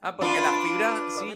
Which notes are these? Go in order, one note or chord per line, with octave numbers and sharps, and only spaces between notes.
D4 F4 B4